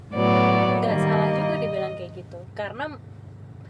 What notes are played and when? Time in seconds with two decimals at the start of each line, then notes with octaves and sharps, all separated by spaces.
0.15 A2 F#3 B3 D5
0.86 D#3 G3 A#3 D#5